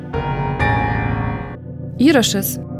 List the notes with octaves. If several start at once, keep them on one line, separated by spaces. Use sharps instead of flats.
F#1 A#4
E1 A1 G#5 A6 A#6 D7